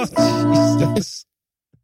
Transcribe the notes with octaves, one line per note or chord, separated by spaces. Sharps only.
A#2 D4 E5 B5